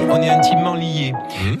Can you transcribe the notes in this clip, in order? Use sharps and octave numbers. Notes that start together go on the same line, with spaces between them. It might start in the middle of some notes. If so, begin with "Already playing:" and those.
Already playing: E3 B3 D#4 C#5
E5
F#5
F#5
F#5
G#5